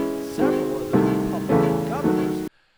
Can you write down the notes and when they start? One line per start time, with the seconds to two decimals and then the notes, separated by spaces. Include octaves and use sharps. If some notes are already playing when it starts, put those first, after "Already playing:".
Already playing: E3 G#3 C#4 E4
0.38 D#3 G#3 C4 F#4
0.93 C2 C3 D#3 A3
1.49 E2 C#3 E3 A3 C#4
2.03 D#3 F#3 A3